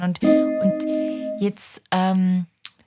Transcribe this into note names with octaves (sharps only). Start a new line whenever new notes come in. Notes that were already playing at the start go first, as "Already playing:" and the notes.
A3 C4 D#4 D#5